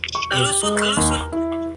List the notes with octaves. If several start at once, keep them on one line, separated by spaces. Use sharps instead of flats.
C#6
G4
G#3
D#2
A#4
E4